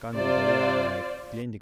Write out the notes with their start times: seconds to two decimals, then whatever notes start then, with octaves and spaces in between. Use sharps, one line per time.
0.15 C3 F4 C5 D5